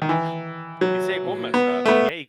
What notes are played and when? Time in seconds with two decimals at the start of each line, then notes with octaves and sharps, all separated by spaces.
0.02 D#3
0.09 E3
0.81 F#3
1.54 B3
1.85 A3
1.88 B3